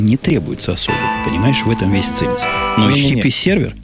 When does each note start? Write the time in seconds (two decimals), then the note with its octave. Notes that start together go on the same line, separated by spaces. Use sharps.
0.88 A2 B4 A5
1.92 B3
2.42 G3 E4